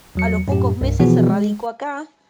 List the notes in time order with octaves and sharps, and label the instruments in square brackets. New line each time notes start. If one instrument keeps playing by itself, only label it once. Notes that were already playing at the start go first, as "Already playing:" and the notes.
[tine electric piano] E2 F#3 C#7
F#2 A2 G4
C2 G2
B2 E3 F3 B3 F#4 G#4
G#3